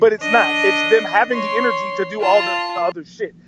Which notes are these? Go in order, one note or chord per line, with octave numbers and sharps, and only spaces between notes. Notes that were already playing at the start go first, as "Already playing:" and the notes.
D4 D#5
C#5 C6
F4 A5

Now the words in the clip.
But it's not. It's them having the energy to do all the, the other shit.